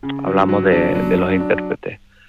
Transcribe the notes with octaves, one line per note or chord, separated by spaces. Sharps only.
C#3
F#3
F#3
D4
F#3
F#3
D4